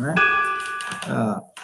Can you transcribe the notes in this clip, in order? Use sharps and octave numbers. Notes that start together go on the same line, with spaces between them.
D6 F#6 G#6 D#7 E7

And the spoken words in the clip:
né? Ah,